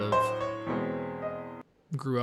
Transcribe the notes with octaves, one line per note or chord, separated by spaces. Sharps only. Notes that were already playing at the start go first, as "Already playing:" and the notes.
Already playing: A2 F#3 D4
C5
C#5
E2 B2 G#3 C4 C#5
D#5